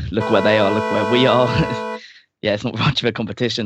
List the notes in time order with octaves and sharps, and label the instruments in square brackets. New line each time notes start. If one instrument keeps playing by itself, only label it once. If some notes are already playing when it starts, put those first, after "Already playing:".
[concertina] A3 B4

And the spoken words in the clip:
Look where they are. Look where we are. yeah, it's not much of a competition.